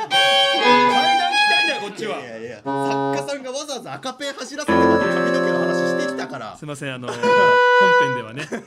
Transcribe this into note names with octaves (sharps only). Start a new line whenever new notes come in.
C#5 G5
B3 G#4
G5
G#5
C#3
F2 A2 C#5 D5 E6
C3 F3
B4